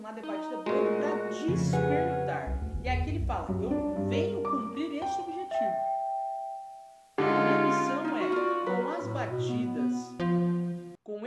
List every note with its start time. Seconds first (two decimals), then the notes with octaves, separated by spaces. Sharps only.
0.23 D#4
0.66 A#2 G#3 A3 F#4
1.48 F2 C#3
1.73 G2 B4 F#5 G#5
2.47 C2
2.62 D2
2.74 G1
2.87 E2
3.08 F#2
3.21 C2
3.49 F#2
3.71 D4
3.96 G2
4.13 A#4
4.45 D6
5.02 G5
5.51 E5 G5
7.18 D3 G#3 C#4 D#4 F4 G4
8.04 D#4 F4
8.20 F#4
8.32 F4 D5
8.66 F#3 B4
9.02 A2
9.30 B2
9.49 B3
9.75 B3
10.20 F3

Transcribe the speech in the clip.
lado, é batida por outro para despertar. E aqui ele fala: Eu venho cumprir esse objetivo. A minha missão é, com as batidas, com